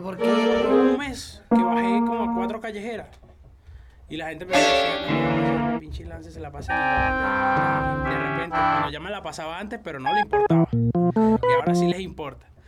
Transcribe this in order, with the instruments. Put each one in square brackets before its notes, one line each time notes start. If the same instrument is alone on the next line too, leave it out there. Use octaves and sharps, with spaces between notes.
[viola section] A#3 A4 A#4 D5
C4 G#4
[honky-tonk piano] A#3
[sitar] C#4 D4 [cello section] G4 C#5 [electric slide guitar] A4 E5 F5
[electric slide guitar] D3 [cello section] E3 [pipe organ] A#3
[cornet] C4 [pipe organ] D5 G#5 A#5 [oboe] G5
[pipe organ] G2 G3
[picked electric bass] D1 D3 E3
[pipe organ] C#4 G4 E5
[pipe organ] G2 E3 D4 [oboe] E4 [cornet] G5
[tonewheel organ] G#5
G#4
E3
A#2
F3
A3
B4
F3